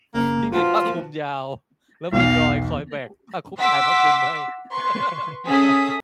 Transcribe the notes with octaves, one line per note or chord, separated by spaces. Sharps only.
F#1 A#3
F3 F4 F#4 B4 A5
B1 E2 F5
E5 F#5 C6 D6 E6 B6
B4 C6 C#6
C#4 G#4 A4 E5 D#6 B6